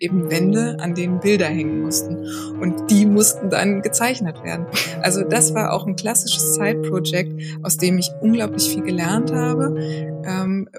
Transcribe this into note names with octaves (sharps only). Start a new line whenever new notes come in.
D#3
C#3
B2
A2
G#2
G#2
F#2
G#2
G#2
A2
A2
B2
C#3
B2
C#3
B2
B2
A2
B2
C#3
E3
D#3
E3
F#3
D#3
C#3
G#2
B2
B2
D#3
E3
D#3
C#3
B2